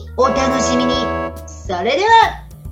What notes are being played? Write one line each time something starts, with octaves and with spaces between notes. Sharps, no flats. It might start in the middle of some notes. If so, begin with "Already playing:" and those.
E2 E4 C#5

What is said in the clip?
お楽しみにそれでは